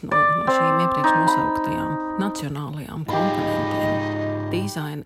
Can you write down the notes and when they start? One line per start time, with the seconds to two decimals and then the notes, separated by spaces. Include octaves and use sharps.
0.11 D5
0.47 C4
1.04 D#4
1.27 B5
3.08 G#2 D#4 F4 G4 G#4 D#5 B5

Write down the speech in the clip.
no, no šīm iepriekš nosauktajām nacionālajām komponentēm, dizaina